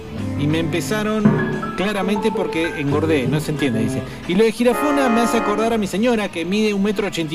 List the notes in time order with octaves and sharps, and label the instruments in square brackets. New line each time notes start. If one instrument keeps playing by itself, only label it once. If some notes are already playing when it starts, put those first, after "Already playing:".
[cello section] D2 G2 G3 C4
D3 C4
[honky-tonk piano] B1
G#6
E6
C#6
A3
A5
A4
G6
G2
E2
G#6
C3
[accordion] C#4 D4 F4 G#4 D#5